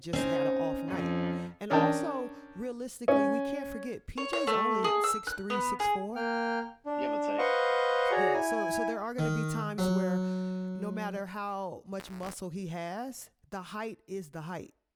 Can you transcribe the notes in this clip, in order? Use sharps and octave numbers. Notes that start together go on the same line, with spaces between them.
C4 C#4 D#4
F2
C#4 D4 A#4 D#5 G5 A5
C#4
C#5
C#5
A3
G#4
E6
F#6
B3
G#4
A#3 G5 F6
D4
B4 C5 D#5 F5 F#5 C#6
F#4 G#4 C#5 D5 A#5
E4 G#5
D#3
F#3